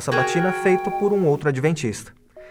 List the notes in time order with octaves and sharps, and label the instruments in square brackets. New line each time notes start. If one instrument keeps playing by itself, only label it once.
[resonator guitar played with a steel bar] F#4 G#4 A#4 [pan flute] G5